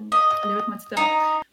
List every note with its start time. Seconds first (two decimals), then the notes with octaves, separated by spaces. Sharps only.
0.12 D#5
0.97 D#4